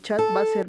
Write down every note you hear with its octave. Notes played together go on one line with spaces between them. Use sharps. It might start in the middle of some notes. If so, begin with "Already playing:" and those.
A4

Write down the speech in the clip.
chat va a ser